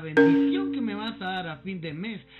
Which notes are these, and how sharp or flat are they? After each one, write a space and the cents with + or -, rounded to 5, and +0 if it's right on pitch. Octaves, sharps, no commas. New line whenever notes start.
C#4 +20 A#4 +0